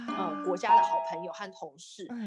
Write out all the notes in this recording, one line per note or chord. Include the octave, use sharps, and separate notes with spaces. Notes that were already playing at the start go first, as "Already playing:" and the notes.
D4 G#5
E5 G#5 A#5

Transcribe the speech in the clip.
呃国家的好朋友和同事。